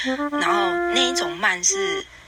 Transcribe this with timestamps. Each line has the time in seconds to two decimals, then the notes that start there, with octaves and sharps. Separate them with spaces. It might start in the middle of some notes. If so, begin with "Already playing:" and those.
0.04 C4
0.17 D4
0.31 D4
0.45 F4
1.70 G4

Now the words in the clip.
然后那一种慢是